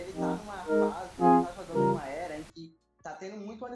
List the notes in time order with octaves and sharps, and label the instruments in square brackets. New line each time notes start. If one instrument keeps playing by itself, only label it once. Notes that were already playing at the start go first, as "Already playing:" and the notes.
[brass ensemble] F3 C4 D#4 G4 A#4
G#3 D#4 A#4
F3 C4 F4 G#4
C#3 G3 C#4 F4 A#4